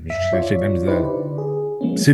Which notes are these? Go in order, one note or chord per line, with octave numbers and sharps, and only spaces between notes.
F#2 E5 B6
F4 C#5 D5
D#4 E4 G4 B4 C5 D5
D3
G#4
F3 G#3 A#3 B3 C#4